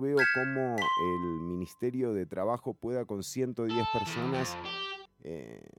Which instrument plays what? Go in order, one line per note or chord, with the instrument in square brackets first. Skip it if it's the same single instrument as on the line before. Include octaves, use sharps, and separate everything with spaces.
[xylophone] F6 G6 G#6 B6 C#7 E7
C6 B6
[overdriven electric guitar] A4
E2
F2
G4